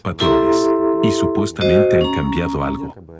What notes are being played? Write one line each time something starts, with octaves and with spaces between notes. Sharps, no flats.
E4 G4 A4 E5 A#5 C6
F#4 C5 D#5
C#4 A#5